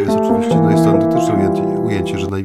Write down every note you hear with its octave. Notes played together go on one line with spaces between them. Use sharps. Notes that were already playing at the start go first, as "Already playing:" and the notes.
Already playing: G4
A3
A#3
E3
E4
E3
F4
G3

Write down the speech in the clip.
jest oczywiście, no jest to anegdotyczne ujęcie, ujęcie że naj,